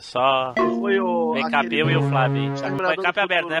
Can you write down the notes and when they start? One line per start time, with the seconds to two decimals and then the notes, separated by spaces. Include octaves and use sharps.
0.57 A#3 F4 F#4 E5
1.84 C#3